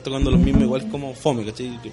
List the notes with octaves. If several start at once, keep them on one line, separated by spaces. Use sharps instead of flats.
D4
F3
G#3
A3